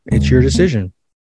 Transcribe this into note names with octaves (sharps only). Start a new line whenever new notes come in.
D#2 C#3 G#3
A#3